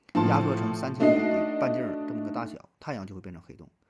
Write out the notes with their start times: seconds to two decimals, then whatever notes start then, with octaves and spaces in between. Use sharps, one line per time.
0.15 A2 F3 A5 C6
1.00 A3 D4 D#4 F#4 D#5 C7